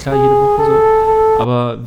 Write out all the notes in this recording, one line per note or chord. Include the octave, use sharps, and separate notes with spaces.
G#4
A4
A4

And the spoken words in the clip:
klar jede Woche so. Aber